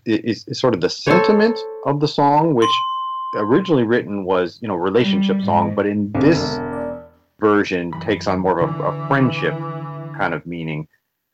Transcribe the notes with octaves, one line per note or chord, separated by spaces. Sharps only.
A4 C5 C#5
C6
G3
G#2
C2 D3
E1
D5
F#2 E3 B5
D3 E3